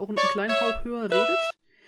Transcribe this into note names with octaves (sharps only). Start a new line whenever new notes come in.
C#5 D5
C#5 E5
B4 E5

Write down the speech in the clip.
auch einen kleinen Hauch höher redet.